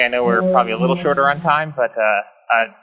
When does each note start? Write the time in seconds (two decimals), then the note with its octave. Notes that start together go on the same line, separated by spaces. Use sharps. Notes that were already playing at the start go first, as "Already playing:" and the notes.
0.25 F#3
0.75 F3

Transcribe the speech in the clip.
I know we're probably a little shorter on time, but uh, uh,